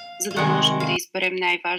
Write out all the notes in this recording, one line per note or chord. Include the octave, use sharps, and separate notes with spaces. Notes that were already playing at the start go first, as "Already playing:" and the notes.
Already playing: F5
F5
C3 D#3 G#3 F#5
F5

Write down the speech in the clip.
за да можем да изберем